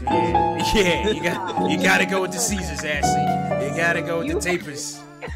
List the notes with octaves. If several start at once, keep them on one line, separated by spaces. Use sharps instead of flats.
G#5
A2 F3 B3 A5
G#5
A5
G#2 F#3 C#4 G#5
F#2 D3 G#3 B3 F#5
F5
D5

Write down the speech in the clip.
Man. Yeah, yeah. You got you got to go with the Caesars, Ashley. You got to go with you, the tapers.